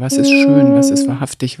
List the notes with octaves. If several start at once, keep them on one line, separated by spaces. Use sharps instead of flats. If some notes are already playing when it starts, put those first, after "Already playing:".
C#4